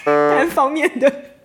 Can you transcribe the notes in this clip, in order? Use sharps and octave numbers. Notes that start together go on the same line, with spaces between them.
D3